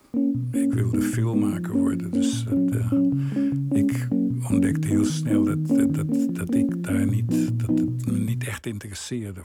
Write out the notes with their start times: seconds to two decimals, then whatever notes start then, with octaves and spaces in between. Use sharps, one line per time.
0.14 A#3 C#4
0.35 B2
0.54 A#3 C#4
0.73 A#2
0.93 G#3 B3 D#4
1.13 A#2
1.34 G#3 B3 D#4
1.53 F3
1.73 A#3 C#4
1.93 F3
2.13 A#3 C#4
2.33 A#2
2.52 F#3 C#4
2.72 A#2
2.92 F#3 C#4
3.12 C#3
3.32 G#3 C#4
3.52 C#3
3.72 G#3 C#4
3.92 B2
4.12 F#3 A#3 C#4
4.30 B2
4.50 F#3 A#3 C#4
4.71 D#3
4.91 G#3 B3 D#4
5.10 D#3
5.30 G#3 B3 D#4
5.50 D#3
5.69 A#3 C#4
5.90 D#3
6.09 A#3 C#4
6.29 F3
6.49 A#3 C#4
6.69 F3
6.90 A#3 C#4
7.09 A#2
7.29 F3 B3 D#4
7.48 A#2
7.69 F3 B3 D#4
7.88 B2
8.07 F#3 B3
8.28 B2